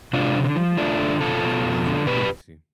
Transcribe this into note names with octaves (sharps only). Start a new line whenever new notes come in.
C3 D4 F4
D3
F3
A3 D4 F4
D3
B2 F4 A4
B2
F2
D3
B2 G4 B4